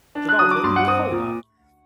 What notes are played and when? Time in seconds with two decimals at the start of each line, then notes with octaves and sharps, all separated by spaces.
0.15 D4
0.29 F#6
0.39 F#3 D#6
0.51 D6
0.63 G2 C6
0.76 F#5
0.87 C4 D#6
1.12 A#2